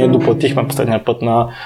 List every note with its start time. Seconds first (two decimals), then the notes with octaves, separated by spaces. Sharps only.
0.01 F#3
0.08 C#3 E3
0.47 C#3